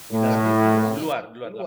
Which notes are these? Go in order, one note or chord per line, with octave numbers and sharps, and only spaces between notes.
A2